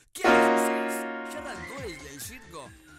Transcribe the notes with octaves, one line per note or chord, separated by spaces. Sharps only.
A#3 C#4 D#4 F4 F#4